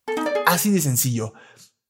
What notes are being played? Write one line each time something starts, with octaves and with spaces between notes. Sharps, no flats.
A4
D#4
D5
G#4